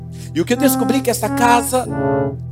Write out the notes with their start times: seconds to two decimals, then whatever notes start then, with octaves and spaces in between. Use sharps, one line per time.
0.53 C4
1.22 C#4
1.85 A2 C#3 D4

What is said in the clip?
E o que eu descobri que essa casa